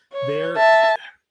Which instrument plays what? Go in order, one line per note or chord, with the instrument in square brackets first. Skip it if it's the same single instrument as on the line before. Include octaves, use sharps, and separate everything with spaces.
[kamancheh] C#5
E5 A5